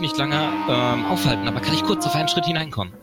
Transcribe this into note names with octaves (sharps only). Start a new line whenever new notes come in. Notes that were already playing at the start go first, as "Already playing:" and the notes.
Already playing: D#4
G2
D4
D#4
F4